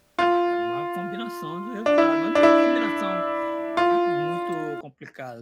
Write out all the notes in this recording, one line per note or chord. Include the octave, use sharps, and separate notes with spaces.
F4
D4
E4
D4
E4
F4